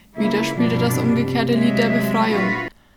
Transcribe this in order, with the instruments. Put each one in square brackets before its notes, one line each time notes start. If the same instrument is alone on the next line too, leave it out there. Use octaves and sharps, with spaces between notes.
[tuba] C#2 [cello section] A#3 E4
[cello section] G2 B2 D4 [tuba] F3
[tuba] C3
[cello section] F#3 G#3 E5
[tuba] A#1 [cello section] F4 F#4 B4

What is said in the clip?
Wieder spielte das umgekehrte Lied der Befreiung.